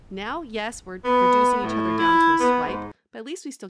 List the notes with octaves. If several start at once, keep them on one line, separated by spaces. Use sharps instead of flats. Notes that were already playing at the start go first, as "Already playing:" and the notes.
B3
A2
E4
B3
G#2